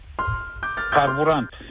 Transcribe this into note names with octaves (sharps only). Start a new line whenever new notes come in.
C6 F6
D6 G6
F6 A6
D6 G6
C6 F6